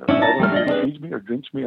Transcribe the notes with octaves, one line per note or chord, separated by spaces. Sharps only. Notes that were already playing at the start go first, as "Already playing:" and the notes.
C#4 D4 E4
A5 A#5
G3 A3 F6
D4 D5 D#5
C4 D4 G#4 B4